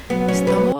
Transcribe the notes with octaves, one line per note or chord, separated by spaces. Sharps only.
F#3 B3
C#4
B3